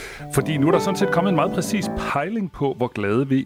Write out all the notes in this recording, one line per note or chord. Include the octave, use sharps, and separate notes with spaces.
D3
G1
G2
G4
G3 A4
D3
B4
G1
D3
A1
G2
A1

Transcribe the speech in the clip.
Fordi nu er der sådan set kommet en meget præcis pejling på, hvor glade vi